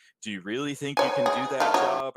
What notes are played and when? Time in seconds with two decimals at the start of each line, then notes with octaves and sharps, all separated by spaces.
0.97 C#5 G#5
1.26 G#4
1.60 A3 F5
1.74 F#3 C#5